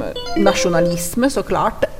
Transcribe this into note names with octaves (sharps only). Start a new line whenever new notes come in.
B4
F5
E4
C5